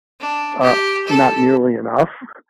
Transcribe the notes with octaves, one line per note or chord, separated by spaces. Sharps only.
D4
G4
A4